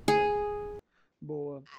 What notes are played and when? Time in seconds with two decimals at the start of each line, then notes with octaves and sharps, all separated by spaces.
0.08 G#4